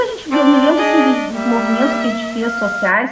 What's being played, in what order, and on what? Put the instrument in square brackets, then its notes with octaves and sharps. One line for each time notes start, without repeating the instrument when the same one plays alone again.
[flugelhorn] C4 [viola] D4 [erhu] D5
[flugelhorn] G#4 [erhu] D#5
[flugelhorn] G3 [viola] A#3 [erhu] E5
[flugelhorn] F5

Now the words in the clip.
a gente, eu me lembro assim dos, dos movimentos que a gente fez sociais,